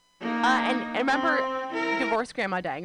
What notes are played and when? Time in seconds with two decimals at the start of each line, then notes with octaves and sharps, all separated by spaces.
0.21 A#3 D#4
1.09 C4
1.71 E4 A#4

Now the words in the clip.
Uh, and, and remember divorced grandma dying.